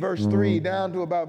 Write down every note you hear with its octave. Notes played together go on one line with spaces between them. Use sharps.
G#2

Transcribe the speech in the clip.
verse 3 down to about